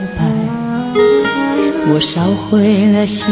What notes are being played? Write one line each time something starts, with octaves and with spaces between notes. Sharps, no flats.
A3
A#3
B3
C#4
C#4
D4
E4
D#4